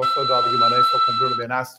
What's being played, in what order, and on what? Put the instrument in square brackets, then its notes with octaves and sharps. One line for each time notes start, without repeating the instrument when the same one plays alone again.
[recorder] E6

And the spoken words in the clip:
Eu sou Eduardo Guimarães, estou com o Bruno Benassi.